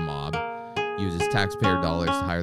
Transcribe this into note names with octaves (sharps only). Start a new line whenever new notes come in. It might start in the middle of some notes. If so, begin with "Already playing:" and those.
Already playing: G#4
A#3
G#4
G#4
C#4
C#4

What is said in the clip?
mob, uses taxpayer dollars to hire